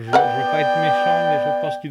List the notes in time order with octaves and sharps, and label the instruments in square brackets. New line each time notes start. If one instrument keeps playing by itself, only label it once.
[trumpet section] B3 D5 [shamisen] A#4 B4 F#5 [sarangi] G5